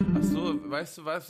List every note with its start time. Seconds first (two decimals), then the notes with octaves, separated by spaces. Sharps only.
0.01 G3
0.08 F3
0.16 D4
0.23 G3
0.31 D4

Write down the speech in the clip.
Ach so, weißt du was?